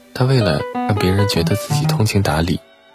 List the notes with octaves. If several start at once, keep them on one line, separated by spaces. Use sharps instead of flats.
D#5
B4
B3
G#4
B4
E3
D5
D3
D#3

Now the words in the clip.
他为了让别人觉得自己通情达理，